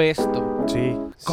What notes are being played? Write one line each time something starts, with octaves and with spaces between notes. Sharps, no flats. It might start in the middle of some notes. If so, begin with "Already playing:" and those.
G#3 B3 D#4 G4 B4
G#3 C#4 E4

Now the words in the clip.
esto. Sí. Sí,